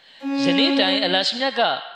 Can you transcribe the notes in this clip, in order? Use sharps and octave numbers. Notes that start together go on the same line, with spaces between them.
C#4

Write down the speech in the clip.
ယနေ့တိုင်အလရှမြတ်က